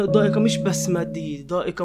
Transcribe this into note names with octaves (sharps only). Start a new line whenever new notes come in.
D#3 A3 C#5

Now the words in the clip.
الضائقة مش بس مادية ضائقة